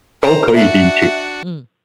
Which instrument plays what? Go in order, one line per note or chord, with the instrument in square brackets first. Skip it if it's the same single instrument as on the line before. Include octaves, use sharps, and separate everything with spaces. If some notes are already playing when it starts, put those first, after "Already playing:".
[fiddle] C5 A#5
[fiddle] D4 F#4 [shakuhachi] E5